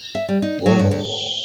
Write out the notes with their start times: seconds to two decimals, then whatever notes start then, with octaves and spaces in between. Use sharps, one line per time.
0.15 E5
0.29 G3
0.42 D#4
0.66 F#3
0.79 G2
0.91 D2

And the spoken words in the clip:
Ngono.